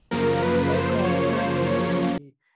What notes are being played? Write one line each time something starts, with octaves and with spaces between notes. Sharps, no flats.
F#2 C#3 F3 A#3 A#4
B4
C5
C#5
C5
C#5